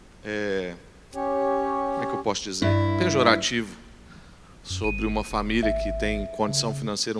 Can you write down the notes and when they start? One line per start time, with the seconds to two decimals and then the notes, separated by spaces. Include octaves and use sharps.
1.15 C#4 G4 C#5
2.62 G2 E4
4.70 F#2
4.84 G1 D#7
5.31 E1
5.63 G#1 E5
6.48 C#3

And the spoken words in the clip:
é, como é que eu posso dizer, pejorativo sobre uma família que tem condição financeira